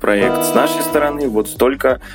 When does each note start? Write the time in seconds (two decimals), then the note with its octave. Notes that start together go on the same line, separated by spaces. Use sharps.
0.21 D#3 B3 E4 F4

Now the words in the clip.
проект с нашей стороны, вот столько,